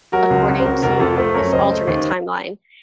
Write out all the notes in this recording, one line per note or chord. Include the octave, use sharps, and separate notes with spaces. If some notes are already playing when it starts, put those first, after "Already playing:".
F#3 F#4 A#4
C#2
C#3
C5
C#3 F#4 A#4
F1 F#4 A#4
F2 F4 A4
A3 A4 C5
F#2 A#4 C#5
C#3 C5 D#5
A3
D#2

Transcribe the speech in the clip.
according to this alternate timeline.